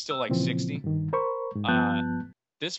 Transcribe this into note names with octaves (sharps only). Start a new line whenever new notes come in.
E6
A#2 C#3 E3 F3 C4
G2 D#3
A#4 C5 B5 C#6
G#2
G2 F3 B3 A5 F#6 G6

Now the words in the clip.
still like 60. Uh, this